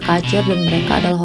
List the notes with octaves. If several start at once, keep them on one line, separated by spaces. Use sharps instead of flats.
B1
B2
D#5
E2 C3
G#2 F4